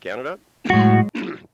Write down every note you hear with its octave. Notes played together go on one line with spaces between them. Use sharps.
A2 F#3 G#3 F#4